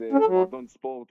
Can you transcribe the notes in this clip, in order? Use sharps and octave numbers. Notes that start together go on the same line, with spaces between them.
C#4
A4
F#3